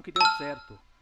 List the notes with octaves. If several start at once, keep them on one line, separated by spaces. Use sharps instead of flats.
A5 E6 F6